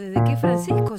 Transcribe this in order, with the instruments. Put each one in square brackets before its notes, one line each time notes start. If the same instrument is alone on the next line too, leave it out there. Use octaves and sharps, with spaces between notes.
[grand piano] A#2
F3
A#2 G#4